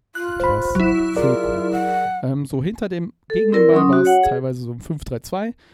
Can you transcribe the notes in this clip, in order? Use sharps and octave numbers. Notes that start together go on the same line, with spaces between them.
F4 F#6
C5 B5
F#3 E4
F4 G#4 A#4 D5
F#5
A4
C4 E4 A#4 D5
F#3 C#4 C6 D#6
F#4
C#5 F#5
G#4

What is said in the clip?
Niklas Füllkrug. Ähm, so hinter dem, gegen den Ball war es teilweise so ein 5-3-2,